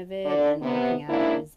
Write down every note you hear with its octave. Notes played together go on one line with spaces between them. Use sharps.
D3 D5
C3 B3
G#2 C#3 A#3 D4 E4